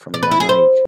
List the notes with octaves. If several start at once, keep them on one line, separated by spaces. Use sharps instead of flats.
D5
B4
E4
G#4
C5